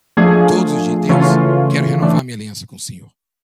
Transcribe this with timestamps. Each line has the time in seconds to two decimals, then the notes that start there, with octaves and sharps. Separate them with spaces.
0.17 F3 A3 D4 F4 G#4
1.09 C#3 E3 A3 C#4 F4
2.02 E3 A3 D4